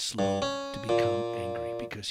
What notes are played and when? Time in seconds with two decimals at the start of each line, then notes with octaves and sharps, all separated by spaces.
0.19 G2
0.42 C#4
0.89 A#2